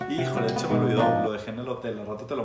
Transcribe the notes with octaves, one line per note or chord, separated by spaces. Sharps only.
F#4
C3
G3 F#4
B3 F#4
G#2 B2
F3 D4 D#4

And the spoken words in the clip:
Híjole, de hecho me lo olvidó, lo dejé en el hotel, al rato te lo